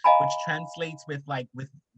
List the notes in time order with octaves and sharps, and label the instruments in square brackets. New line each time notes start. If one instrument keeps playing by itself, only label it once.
[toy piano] D#5 F5 G#5 A#5 B5